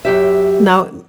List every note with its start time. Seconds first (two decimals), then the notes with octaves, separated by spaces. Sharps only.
0.05 F#2 B2 G4 E5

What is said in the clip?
Nou,